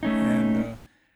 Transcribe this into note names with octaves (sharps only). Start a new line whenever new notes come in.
A3 C#4 D#4